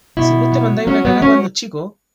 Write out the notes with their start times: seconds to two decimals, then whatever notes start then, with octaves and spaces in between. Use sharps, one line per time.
0.17 B2 E4
0.52 F#3
0.87 F#3 C#4
1.05 B3
1.22 F#3 C#4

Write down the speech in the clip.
si vos te mandáis una cagada cuando chico,